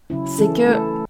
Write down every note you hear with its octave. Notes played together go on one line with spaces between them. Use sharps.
C#3 F#3 C#4 E4
E3 C#4 E4 A4
A3 E4 A4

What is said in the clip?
c'est que